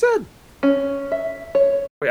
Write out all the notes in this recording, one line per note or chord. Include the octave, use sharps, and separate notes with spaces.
C#4
E5
C#5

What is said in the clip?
said Wait,